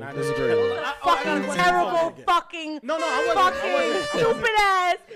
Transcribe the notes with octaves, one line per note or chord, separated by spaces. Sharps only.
A#4 D5
B4
G3
C5
F3
G#5
C5
D5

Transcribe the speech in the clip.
man. I know That's a great rule. Hold oh, I- oh, I fucking terrible, fucking, No, no, I wasn't- I fucking wasn't- stupid ass,